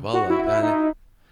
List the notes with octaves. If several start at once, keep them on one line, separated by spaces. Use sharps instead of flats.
F#4
E4
E4
D#4